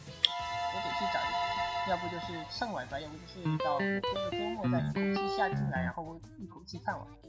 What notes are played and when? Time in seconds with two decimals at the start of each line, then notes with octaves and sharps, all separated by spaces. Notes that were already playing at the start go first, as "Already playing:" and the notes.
0.27 F5 A5 B5 E6 A6 C7
3.45 D#3
3.60 C5
3.79 G3
4.04 B4
4.16 D5
4.32 F4
4.64 B2
4.78 D2
4.96 G3
5.16 G4
5.52 C#2
5.75 F2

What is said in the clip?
我得去找一。要不就是蹭 WiFi，要不就是到每周的周末再一口气下进来，然后一口气看完，